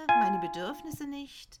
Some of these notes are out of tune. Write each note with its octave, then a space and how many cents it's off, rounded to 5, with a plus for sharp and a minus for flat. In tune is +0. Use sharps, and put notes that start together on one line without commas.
F4 -25 G#5 +0